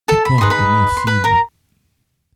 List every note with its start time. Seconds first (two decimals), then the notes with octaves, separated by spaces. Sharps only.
0.08 A4 A5
0.25 B5
0.38 D#4 G#4 B4 C6
0.50 B4 B5
0.97 C6
1.07 B4 B5
1.24 A#4 A#5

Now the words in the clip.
Recorda, minha filha,